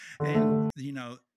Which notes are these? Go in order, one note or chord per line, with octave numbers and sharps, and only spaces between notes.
D3
A3
D3